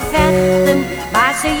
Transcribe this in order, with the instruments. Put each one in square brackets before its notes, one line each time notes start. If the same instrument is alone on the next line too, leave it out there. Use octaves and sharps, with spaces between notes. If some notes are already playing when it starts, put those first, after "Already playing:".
[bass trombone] F#3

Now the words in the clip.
vechten. Waar ze